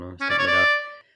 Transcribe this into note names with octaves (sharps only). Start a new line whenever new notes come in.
C#4
D5
C#5
D5